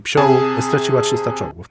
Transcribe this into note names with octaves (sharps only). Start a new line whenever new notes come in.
C3 G#4 G#5 A5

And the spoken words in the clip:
Psiołu, straciła 300 czołgów.